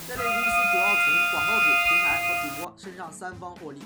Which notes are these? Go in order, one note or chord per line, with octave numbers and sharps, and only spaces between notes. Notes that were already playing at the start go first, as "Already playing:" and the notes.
F5 D#6